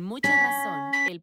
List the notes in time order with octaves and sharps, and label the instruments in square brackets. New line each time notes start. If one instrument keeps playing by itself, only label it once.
[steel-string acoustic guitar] C#4 [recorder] B6
[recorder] B6